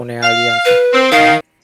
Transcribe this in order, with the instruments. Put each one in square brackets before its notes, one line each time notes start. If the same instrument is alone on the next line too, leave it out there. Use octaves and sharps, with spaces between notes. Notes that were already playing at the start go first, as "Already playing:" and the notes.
[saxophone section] F5
[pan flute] B4
[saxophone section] C4
[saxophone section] D#3 [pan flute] F5